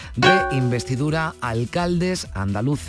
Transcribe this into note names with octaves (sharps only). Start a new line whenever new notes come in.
F#4 C#5 G5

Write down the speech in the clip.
de investidura, alcaldes,